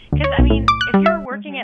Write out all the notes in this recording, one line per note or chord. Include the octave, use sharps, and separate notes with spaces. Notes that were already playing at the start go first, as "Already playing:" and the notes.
D2
C#5
B1
A2
D6
F#6
G3
E5